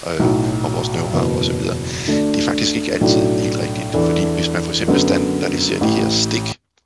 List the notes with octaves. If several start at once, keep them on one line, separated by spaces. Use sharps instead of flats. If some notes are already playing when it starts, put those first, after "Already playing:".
B1 A2 F#3
F#1 E2 B2 B3
D2 D3 A3 D4
B1 A2 F#3 D4 A4
E2 E3 D4 A4
F#2 D3 B3 F#4 A4
A1 A2 E3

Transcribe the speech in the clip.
øh, og vores know-how osv. Det er faktisk ikke altid helt rigtigt, fordi hvis man for eksempel standardiserer de her stik,